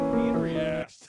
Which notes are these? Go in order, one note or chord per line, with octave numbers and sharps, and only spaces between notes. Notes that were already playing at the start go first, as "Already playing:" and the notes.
Already playing: E3 A#3 C#4 E4
A#3
E3
D#4